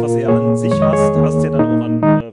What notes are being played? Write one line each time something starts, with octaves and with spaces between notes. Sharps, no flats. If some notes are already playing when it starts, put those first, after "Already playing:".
Already playing: A#2 A#3 F4 A#4
A#2 A#3 G#4 C#5
F2 D#3 G#3 C#5
D#5
G#4 C#5
D#2 D#3 A#3
A#2 A#3 D#4
D#3 G#3 D#4